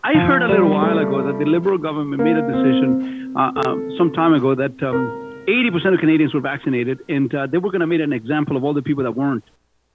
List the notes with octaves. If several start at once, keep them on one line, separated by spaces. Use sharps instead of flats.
F3
G3
A3
A#3
C4
A4
A#4